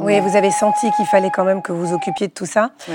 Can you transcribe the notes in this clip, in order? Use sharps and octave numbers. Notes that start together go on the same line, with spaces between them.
G5
G#5
G#5
G5